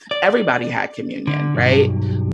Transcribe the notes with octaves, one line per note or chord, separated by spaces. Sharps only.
D5
D3
B1 G2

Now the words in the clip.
everybody had communion, right? Mm-hmm.